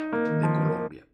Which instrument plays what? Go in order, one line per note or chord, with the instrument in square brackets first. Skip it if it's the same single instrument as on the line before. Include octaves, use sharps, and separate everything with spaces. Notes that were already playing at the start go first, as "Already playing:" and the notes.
Already playing: [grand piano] D#4
A#3
[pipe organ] D#3
[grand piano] F3